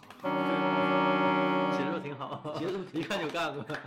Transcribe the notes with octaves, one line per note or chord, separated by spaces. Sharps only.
D#3 F#3 C#4 D4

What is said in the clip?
啪。这种啪节奏挺好，节奏 一看就干过。